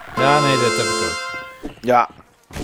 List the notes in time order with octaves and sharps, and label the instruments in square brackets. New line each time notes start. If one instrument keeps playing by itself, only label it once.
[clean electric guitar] A3 C#4 F4 [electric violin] C5 [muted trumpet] F5 [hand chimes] C6 E6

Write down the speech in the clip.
ja, nee, dat heb ik ook. Ja.